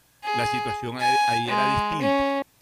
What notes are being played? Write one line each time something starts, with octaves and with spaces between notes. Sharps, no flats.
G#4
G#5
G#3
C#4